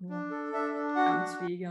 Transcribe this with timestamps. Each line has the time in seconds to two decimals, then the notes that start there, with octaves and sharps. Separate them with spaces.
0.10 D4
0.31 A4
0.53 D4 E5
0.74 D4
0.96 F#4 F#5
1.18 D4